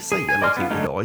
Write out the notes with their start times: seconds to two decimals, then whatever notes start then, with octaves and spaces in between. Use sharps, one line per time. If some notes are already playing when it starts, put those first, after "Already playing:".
0.12 G#4
0.29 G#5
0.42 D5 D#5 G#5 C6 F6
0.57 B3 F4
0.70 D3 F#3 G#3 A3 D#4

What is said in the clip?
säga någonting idag